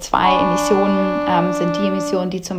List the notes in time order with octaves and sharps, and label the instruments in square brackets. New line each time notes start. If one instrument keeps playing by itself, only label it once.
[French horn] D4 [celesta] G#5 B5 C#6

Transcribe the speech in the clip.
2 Emissionen ähm, sind die Emissionen, die zum